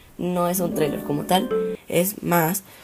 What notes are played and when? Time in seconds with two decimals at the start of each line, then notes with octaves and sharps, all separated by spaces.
0.57 G#3 A3 C4
0.72 D4 F#4 D5
1.35 C5 G7
1.51 F#3 A4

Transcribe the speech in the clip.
no es un tráiler como tal, es más